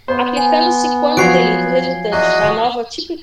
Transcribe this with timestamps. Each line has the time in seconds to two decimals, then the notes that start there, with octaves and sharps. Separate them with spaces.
0.08 B3 C5
0.37 G#5
1.17 F3 F#3 F#4 B4 C#5 G#6 C7 D7
2.12 E2 F#4 D#5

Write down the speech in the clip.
aplicando-se quando o delito resultante da nova